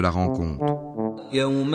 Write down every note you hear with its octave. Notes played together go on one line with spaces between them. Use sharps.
C3
D3
A2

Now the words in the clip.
la rencontre. يوم